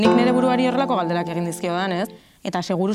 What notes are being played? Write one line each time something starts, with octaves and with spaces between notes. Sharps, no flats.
F3 A3 A4 F#5